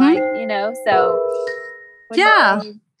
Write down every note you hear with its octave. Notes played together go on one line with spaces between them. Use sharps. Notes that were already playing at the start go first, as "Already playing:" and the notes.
D#4 C5 G5 C7
G#4 A#4 B4 E5 B5 E6
A#6
D5 D#5 G#5 D#6 E6 G#6